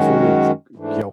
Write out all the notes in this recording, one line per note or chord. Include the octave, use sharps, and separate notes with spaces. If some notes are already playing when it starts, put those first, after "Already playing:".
Already playing: F#2 D#3 G#3 C#4 F#4
G#2 E3 A3 D4